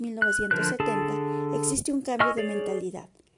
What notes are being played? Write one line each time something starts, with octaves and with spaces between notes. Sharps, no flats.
F#6
D3 F3 A#4 C5 F#6
D3 G#4 A4 A5
D#5 G#5 C#6 E6 F6
G#4 C#5 D5